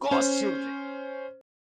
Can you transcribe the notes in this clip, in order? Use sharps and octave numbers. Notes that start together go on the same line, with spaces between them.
C#4 C5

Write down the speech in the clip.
God's children.